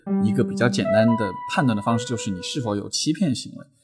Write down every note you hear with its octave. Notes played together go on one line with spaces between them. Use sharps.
G3
E5
B5
B4